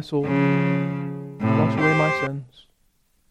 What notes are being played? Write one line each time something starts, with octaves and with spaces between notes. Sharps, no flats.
C#3 F3
A2 C3
G4 C5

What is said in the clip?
soul, wash away my sins,